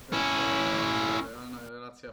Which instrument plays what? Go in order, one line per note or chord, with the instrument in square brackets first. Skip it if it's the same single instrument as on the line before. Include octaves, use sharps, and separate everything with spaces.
[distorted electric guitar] C#4 E4